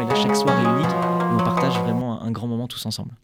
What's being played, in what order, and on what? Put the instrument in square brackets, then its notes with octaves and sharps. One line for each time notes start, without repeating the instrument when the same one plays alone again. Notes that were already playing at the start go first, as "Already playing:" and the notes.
Already playing: [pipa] F#3
[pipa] C#3 [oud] G#3
[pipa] C#3
[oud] F#3 [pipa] C#4
[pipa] G#3
[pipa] B2 [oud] F3
[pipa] B2
A#3
F#3
B2
B2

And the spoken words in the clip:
Et là, chaque soir est unique et on partage vraiment un, grand moment tous ensemble.